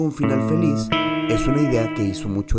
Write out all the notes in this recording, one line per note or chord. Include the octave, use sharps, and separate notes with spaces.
A2
D#3 E4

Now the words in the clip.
a un final feliz, es una idea que hizo mucho